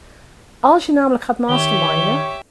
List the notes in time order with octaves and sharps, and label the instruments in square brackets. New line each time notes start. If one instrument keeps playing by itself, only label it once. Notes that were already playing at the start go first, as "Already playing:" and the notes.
[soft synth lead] D#3 [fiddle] G4 E5 [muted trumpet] C#5 [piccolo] G7